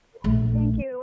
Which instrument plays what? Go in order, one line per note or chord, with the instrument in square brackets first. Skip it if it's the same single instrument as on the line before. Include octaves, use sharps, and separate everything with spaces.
[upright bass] A#1 A3